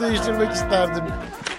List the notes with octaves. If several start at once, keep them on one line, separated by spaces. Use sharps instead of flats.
A#1 F4 E5